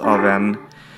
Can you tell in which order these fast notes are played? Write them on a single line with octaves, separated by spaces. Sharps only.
D4 G4 F4 G#4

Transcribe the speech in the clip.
av en